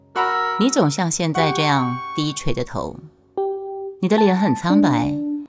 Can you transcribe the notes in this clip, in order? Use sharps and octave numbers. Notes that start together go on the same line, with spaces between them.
F#4 A#4 F#5 B5 E6
G4 F#5 C#6
G4
A5
D4